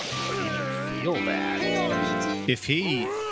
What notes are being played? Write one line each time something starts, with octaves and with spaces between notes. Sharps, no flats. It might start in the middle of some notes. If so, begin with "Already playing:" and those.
C2 D6
G2 G3 E4
A#1 F#4 B4 D5 D#5
G2 A4 C5 E5 F5 G5